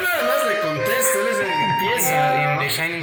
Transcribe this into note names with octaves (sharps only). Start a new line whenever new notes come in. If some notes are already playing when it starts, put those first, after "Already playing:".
D#5
C5
A#5
C4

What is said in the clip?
nada más le contesto, él es el que empieza. En- en ¿no? The Shining,